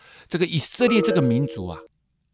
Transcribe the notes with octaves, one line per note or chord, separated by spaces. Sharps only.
G#4
A#4
E4
A#4
C#5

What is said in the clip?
这个以色列这个民族啊，